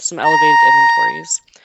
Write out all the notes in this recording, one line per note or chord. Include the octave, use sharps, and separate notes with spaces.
A#5